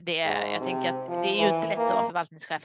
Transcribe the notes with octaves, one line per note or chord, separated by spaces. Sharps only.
G#2
C3
F3
E3
A#3